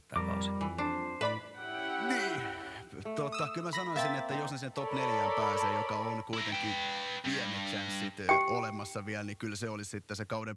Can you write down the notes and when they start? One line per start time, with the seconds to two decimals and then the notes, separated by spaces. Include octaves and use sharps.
0.16 F2 G3 A#4 D6
0.61 E3
0.78 D4 C5
1.21 A2 B4 D5 B5
1.57 C#4 E4 G4 F#5 G5
3.05 A3
3.32 D#6 E6
3.73 B5 A#6
3.96 A#3 C4 E5 A6 B6
4.31 C4 D#4
4.79 A4 A#4 C#5 D5 B5
6.33 E4 A#4
6.53 B4 G5
7.25 G2
8.29 G4 G5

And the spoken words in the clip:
tämä kausi? Niin, tota, kyllä mä sanoisin, että jos ne sen top neljään pääsee, joka on kuitenkin pienet chanssit olemassa vielä, niin kyllä se olisi sitten se kauden